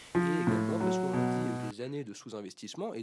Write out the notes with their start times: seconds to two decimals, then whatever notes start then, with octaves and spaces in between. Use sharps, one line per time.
0.15 F3
0.47 A2
0.80 F#3
1.13 B2